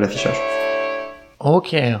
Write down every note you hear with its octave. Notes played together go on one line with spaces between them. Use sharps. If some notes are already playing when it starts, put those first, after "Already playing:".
D3 A3 E4 G4 C#5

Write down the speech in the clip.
l'affichage. Ok,